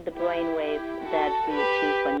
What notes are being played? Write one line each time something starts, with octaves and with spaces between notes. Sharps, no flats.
E4 G4
E4 G4
F#4 A4
G4 B4